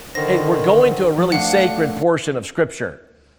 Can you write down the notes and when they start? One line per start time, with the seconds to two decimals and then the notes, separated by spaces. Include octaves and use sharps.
0.15 D3 D#3 A4 C5 A#6
1.18 F3
1.32 A3 D4 F5 F#5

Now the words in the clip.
hey, we're going to a really sacred portion of Scripture.